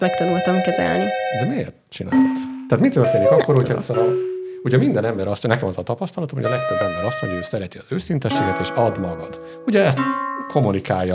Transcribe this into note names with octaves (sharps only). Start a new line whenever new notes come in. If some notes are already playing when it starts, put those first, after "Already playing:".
C5 D#5 F#5
C4
E5
F#4
D#5
E3 C#4
C4 C#4